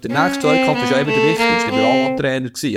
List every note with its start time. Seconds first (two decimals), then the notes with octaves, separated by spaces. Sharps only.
0.11 C#4
0.43 C4
0.75 B3
1.06 A3
1.38 A#3
1.70 C4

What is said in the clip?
Der nächste Zweikampf ist auch immer der wichtigste. Ich war lange Trainer gewesen.